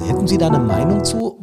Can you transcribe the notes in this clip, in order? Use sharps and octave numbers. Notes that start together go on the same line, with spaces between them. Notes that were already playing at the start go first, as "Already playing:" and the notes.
Already playing: E2
B2 F#3 F#4
E2 E4
B2 A3 A4
E2 E4 E5
B2